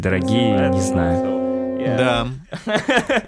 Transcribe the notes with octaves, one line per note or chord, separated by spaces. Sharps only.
F#2 C4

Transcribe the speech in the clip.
дорогие, не знаю. Да.